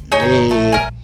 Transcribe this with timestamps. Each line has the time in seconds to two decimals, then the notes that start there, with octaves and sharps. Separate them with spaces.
0.12 D#4 G#4 C#5
0.51 A3
0.72 A#4 G#5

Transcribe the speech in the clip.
Eh,